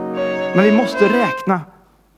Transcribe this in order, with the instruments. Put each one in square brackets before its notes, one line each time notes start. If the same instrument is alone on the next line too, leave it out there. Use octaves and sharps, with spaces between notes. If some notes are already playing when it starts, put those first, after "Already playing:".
Already playing: [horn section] C#3 F#3 A#3 D#4 F#4
[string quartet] C#5
[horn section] A#3 C#4 E4 [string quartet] C#5
[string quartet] C5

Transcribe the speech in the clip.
men vi måste räkna